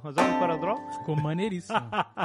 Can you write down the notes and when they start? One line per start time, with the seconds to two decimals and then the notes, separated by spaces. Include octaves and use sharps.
0.18 D3 F3 C4 G4 D#5 A5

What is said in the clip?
Ozob do Corodrol. Ficou maneiríssimo.